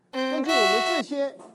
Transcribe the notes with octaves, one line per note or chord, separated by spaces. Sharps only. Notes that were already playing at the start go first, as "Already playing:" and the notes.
C4
F#4 E5